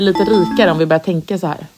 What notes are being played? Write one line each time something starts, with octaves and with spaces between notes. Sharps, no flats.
E4 A5
A3 A5
C#4